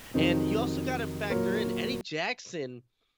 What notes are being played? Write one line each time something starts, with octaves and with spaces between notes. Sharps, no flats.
F2 C3 D#3 F#3 C4 D#4
A#2 F#3 A#4 C#5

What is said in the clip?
And you also got to factor in Eddie Jackson,